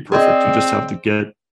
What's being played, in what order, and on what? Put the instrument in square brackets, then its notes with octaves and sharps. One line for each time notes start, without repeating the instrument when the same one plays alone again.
[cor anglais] C4 [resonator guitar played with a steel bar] G#4 D5 D#5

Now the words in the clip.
perfect. You just have to get